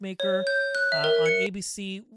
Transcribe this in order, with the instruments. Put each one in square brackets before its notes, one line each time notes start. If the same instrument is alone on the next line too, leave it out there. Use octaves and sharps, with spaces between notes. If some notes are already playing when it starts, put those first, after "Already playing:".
[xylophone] C#5
G6
F#6
E5
A#4
C#7